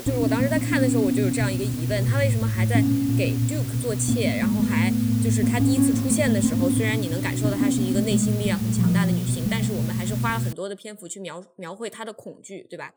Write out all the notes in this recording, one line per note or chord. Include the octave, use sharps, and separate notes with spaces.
A#2 C4 D4
A#2 B3 C#4
A#2 A#3 C4
A#2 C4 D4
B2 B3 C#4
B2
B2
B2
B2
B2
B2
B2
A2
A2
A2
A2
A#2 B3 C#4
A#2
A#2
A#2
B2
B2
B2
B2
A2 A#3 C4
A2 A3 B3
A2 G#3 A#3
A2 A3 B3
A2
A2
A2
A2
A2 A#3 C4
A2 B3 C#4
A2 B3 C#4
A2 A#3 C4
A2 A3 B3
A2 A3 B3
A2 A#3 C4
A2 B3 C#4
B2 C4 D4
B2
B2
B2
B2 C4 D4
B2 B3 C#4
B2 A#3 C4
B2 A3 B3
A#2 G#3 A#3
A#2
A#2 G3 A3
A#2
B2 F3 G3
B2
B2
B2
B2 G3 A3
B2
B2
B2
B2
B2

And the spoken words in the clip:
就是我当时在看的时候，我就有这样一个疑问：她为什么还在给 Duke 做妾？然后还就是她第一次出现的时候，虽然你能感受到她是一个内心力量很强大的女性，但是我们还是花了很多的篇幅去描描绘她的恐惧，对吧？